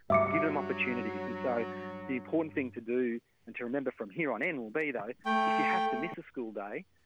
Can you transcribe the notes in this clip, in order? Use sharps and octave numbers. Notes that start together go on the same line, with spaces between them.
G2 F#3 E5 D6 C#7
A3 G5